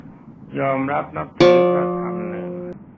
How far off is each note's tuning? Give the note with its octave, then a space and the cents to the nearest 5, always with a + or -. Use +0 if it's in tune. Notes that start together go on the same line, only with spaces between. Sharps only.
F3 +30 D5 -15 C#6 +0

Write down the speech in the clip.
ยอมรับนับถือพระธรรมหนึ่ง